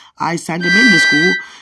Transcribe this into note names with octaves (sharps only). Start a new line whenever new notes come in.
G6 B6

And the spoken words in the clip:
I send him into school,